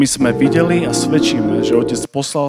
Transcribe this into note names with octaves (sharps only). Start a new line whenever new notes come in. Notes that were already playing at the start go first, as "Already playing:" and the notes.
C2 A#4
A4
A#2 G4
F4
A#3 F4
D4
F3 C4
D4
A2
D#4
F4
F3 G4
A4
A2 A#4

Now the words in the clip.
my sme videli a svedčíme, že Otec poslal